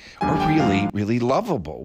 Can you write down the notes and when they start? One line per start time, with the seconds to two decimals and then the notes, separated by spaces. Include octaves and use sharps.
0.21 F1 D#2 D3 G3 D4 G#5
0.40 G5
0.59 G#2 F3 G#3 D4 F5